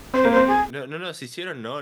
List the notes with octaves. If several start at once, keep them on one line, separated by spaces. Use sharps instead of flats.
C4 C5
A#3
C5
C4
G#4